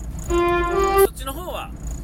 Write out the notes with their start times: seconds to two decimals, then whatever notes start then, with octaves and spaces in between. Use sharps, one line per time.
0.30 F4
0.72 G4